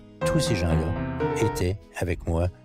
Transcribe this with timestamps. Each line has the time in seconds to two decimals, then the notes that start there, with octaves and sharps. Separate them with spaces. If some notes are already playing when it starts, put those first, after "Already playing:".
0.21 E2 C5
0.46 E2
0.71 E2
0.96 C3
1.20 D3 A#4
1.30 A4
1.40 A#4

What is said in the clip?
Tous ces gens-là étaient avec moi